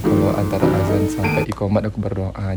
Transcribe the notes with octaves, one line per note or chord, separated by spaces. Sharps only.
G#2 D#3 F3 A3
G2 C3 E3 F#3
D#4 A4
D#2 D#3 A3 A5 D7 D#7